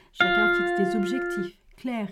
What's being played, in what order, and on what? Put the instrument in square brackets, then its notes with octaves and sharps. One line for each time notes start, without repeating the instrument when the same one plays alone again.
[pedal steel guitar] F4 F5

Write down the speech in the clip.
chacun fixe des objectifs clairs,